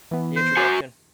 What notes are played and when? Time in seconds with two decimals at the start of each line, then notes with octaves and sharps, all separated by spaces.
0.11 E3 B3
0.37 C5
0.57 F#4 A#4 G#5 D6 A#6